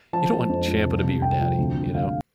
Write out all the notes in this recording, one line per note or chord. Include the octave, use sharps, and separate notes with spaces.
F3 A5
F3
F2
F2
C2
C3
C2 G5
F3
D2
C3
D2 F5